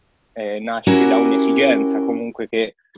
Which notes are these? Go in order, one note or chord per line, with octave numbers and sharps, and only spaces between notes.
C#4 E4 F#4 G4 A#4 F#5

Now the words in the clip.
eh, nasce da un'esigenza comunque che